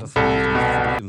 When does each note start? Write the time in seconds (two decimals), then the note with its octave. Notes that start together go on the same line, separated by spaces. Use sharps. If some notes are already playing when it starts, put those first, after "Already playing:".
0.16 C2 A4
0.55 B2